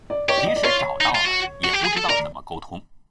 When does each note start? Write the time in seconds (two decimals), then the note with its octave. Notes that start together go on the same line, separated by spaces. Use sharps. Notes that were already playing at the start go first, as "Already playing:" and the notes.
0.10 D5
0.29 G4 C#5
0.38 D5
0.46 D#5
0.56 D5
0.64 F4 C#5
1.01 D#4
1.15 F4
1.25 F#4
1.64 F#4
1.73 G4
1.85 G#4
1.97 A4
2.09 A#4 D5